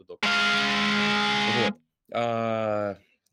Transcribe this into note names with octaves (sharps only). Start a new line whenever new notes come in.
G#3 F5